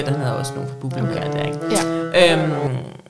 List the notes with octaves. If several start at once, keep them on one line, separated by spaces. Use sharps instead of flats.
D3
C#3
F3
E3
D3
E3
F3
G3
F3
E3
D3